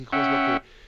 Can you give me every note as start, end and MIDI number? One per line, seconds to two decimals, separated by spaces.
0.13 0.57 61
0.13 0.57 76
0.13 0.57 78
0.13 0.57 79